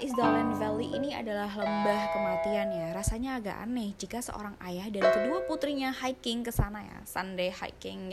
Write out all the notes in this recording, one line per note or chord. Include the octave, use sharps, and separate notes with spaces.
G5 C6
G1 B3 D4 G5 B5 D#6
C#5
E5 G#5
F#4 C5 E5